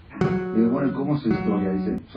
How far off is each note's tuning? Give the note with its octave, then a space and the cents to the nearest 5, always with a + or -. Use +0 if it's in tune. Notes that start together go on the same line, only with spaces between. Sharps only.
F#3 -10
F#3 +10